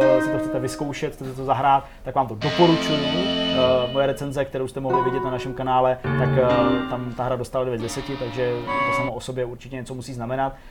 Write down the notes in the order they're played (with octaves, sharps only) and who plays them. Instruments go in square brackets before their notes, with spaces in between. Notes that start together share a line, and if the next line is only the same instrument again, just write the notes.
[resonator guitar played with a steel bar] D#4 C5 D#5
[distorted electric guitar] F2 [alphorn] A3 [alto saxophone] D#5 [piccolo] F#7
[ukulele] F#4 B5
[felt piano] D#2 [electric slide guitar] C#3 A4
[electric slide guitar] C4 D4 G4 [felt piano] D6 F6 A#6
[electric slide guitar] D4 C#5 F5
[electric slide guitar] B2 D3 B3 [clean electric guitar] C#4 D5 B5 [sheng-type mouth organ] C#5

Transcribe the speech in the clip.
si to chcete vyzkoušet, chcete to zahrát, tak vám to doporučuju. Uh, moje recenze, kterou jste mohli vidět na našem kanále, tak uh, tam ta hra dostala 9 z 10, takže to samo o sobě určitě něco musí znamenat,